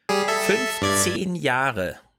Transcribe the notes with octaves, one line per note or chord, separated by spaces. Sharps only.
G3 G#4
A4 E5
G2 D5 G#6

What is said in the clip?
15 Jahre